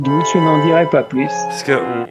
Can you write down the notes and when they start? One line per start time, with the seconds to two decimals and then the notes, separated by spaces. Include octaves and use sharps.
0.03 F2 C3 C#4 A4 C5 B5
1.16 C#3 F3 G#5
1.67 B3 C4 F4